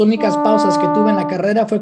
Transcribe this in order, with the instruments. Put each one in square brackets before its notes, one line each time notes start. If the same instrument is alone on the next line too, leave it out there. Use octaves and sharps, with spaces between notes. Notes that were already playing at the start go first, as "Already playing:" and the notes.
[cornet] D4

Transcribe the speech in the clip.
únicas pausas que tuve en la carrera fue